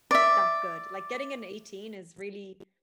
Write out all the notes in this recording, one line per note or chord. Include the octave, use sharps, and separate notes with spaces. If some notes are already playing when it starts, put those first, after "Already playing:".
D5 E5